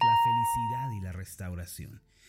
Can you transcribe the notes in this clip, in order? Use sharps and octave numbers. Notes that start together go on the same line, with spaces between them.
A#5